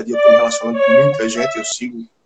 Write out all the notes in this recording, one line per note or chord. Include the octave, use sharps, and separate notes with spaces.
D5
C#5
E5